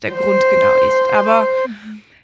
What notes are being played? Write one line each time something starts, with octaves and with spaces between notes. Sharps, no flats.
C5
C5